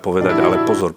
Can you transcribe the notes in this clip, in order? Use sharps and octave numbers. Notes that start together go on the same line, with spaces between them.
A2 E3 G3 D4
E4
F#4
E4